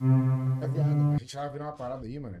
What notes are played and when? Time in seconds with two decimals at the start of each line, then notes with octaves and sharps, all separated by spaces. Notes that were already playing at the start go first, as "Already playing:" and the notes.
Already playing: C3
0.69 D3